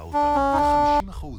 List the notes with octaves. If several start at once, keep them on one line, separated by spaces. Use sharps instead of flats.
D4
C#4
D#4
D4